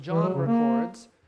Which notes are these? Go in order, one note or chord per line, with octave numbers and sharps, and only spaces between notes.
E3
F#3
C#3
A#3